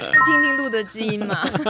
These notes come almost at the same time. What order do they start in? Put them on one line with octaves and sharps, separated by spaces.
A#6 E6 C6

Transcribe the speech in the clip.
听听路德之音嘛，